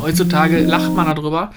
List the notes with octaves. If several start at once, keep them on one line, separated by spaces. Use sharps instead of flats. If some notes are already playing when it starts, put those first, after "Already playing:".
F3
C4 D#4